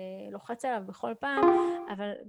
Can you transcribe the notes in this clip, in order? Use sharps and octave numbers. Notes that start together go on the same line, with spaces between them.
G#4
F4
G4